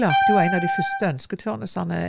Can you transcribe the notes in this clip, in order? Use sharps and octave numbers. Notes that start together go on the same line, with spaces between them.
G5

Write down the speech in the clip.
lagde jo en av de første ønsketurnusene